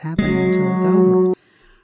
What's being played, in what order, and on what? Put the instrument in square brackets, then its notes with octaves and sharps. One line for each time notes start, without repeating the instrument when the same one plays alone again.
[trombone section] F#3 [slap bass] G#3